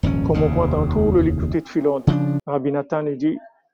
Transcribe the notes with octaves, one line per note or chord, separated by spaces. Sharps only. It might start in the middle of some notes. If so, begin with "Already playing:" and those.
D#1 G#1 F2 C#4
F1 D#2 C#3
C#3 F3 C#4 D4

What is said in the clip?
Comme on voit dans tout le Likuté de Philot, Rabbi Nathan il dit